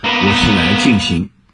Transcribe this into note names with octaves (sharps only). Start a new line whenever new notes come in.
A#3 B3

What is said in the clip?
我是来进行